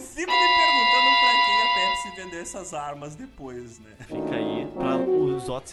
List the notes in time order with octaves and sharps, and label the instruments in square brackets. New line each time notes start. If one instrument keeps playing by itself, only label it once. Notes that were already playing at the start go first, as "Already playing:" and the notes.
[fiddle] F5 B5
[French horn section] A#2 D#3 A3 C#4 D4 F#4
A#2 F#3 C4
F#4